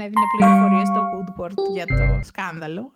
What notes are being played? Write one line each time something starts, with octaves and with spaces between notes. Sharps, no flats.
A#5 C6
G3 F5 C#6
G4
G1 C3 C7